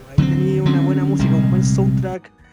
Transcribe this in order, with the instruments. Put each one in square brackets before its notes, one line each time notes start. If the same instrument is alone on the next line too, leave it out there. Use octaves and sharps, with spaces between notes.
[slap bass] D3 F#3 A3 C4
D3 F#3 C4 C#4
A#1 C3 G3 G#3